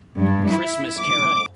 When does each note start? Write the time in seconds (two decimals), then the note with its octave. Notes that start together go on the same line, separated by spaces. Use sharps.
0.18 G2
0.48 E4
1.01 D6